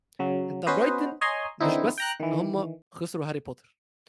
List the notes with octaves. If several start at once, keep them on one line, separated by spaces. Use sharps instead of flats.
C#3 F#3
B3 C#4 F#4 B4 C5 D#5
C#5 D#5 G#5 A#5 C6
D3 E3 C4 D#4 E4
G5 A#5 F#6
D#3 E3